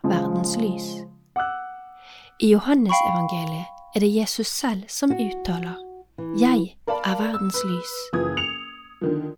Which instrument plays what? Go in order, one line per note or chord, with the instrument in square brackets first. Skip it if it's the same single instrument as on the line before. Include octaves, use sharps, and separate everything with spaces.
[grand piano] C#3 F3 G#3 F4
F#5 D6 E6 F#6
[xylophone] F5 G5 B5 C#6
[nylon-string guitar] F#4
E3
[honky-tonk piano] A#4 D5 F5 A5 B5
E6
B4
F#1 E3 F3 D#6 G#6
C#7 F7
D3 D#3 F3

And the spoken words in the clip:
verdens lys. I Johannesevangeliet er det Jesus selv som uttaler Jeg er verdens lys.